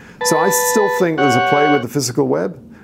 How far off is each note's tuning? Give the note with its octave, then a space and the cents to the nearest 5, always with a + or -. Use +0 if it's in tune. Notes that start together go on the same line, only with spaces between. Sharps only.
B4 +0 A5 +0
G4 +0 C#5 +0 F#5 -10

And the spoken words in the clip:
So I still think there's a play with the physical web,